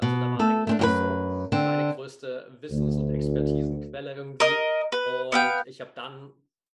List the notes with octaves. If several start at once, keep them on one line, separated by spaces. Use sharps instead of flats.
B2
A3 A4
A3 C4 D4
F#2 G4 B4
D3 C4
D2
A#4 D#5
B4
B3 F5 G5